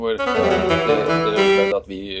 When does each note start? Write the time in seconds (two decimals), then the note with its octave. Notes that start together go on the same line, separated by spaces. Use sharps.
0.19 C#4
0.26 B3
0.34 A3
0.42 G3
0.50 F#3
0.69 E3
0.88 D3
1.08 E3
1.37 G3